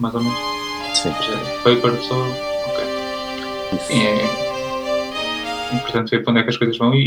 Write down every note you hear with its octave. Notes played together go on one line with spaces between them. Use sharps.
D4 G#4 C6
F5
D#5
D4 G4 D5
C4 G4
C4 G4 C5
D5
C5
D5
A#3 D#4 G#4 D#5
F5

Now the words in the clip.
Mais ou menos. Sim. Já, é paper só. Ok. Isso. Sim, é importante ver para onde é que as coisas vão e.